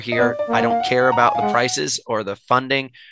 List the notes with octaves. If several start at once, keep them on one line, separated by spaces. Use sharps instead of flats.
D#5
B3 D5
D5
A#3 F#5
F5
F5
F#5
F#5
A#5
G#5
F5
G#3 F#5